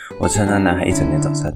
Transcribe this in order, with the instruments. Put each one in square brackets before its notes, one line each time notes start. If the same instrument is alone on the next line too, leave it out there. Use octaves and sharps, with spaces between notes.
[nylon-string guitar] B4
A4
G#4
[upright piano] F#2 [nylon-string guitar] D4 F#4
[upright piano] F#3
[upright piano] D3 [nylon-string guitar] C#4 E4
[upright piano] D3